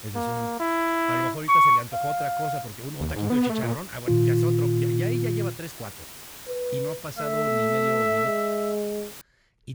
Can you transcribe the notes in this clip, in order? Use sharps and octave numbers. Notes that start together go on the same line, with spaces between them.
A#3
E4
C#6
F5
D#2
G#2
B3
A3
A#2
A#2 D#3 F4
B4
A3 E5
G#3